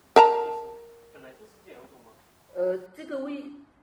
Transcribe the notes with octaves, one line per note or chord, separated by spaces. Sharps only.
A#4 A5 A#5